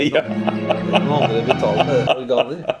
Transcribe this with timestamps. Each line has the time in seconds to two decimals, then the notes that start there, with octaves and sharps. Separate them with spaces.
0.21 A2 F3 G#3 C#5
1.00 F2 C3 D#3 F#5
1.39 G5